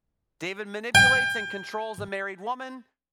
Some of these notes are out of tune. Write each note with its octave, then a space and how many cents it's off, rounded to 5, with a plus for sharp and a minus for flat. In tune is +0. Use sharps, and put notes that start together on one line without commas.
G5 +30